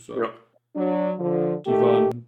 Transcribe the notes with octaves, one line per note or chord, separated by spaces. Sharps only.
F#3 D4
D3 F3
D#3 A3 G4